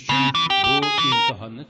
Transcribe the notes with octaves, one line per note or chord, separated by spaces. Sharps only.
C#3
E3
G4
G4
G#4
E3
A#4